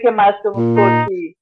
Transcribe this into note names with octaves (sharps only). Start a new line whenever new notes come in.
A#2
D#4